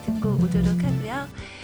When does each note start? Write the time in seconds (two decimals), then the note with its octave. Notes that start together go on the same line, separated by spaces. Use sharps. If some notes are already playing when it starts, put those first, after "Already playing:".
0.08 A3
0.24 C3 G3
0.38 F3
0.54 C2 F3
0.84 C3